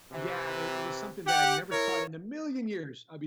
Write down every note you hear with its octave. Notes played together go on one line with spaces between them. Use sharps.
C3 E3
G4 F#5
E4 A#4 C#5